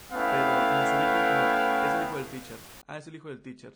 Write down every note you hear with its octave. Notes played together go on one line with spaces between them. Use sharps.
A3 B3 C#4 E4 F5 G5